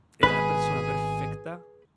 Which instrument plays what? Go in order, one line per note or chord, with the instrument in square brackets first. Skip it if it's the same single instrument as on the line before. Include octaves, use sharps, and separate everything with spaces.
[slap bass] G#1 B2 [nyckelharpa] G#4 G#5 [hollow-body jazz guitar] B4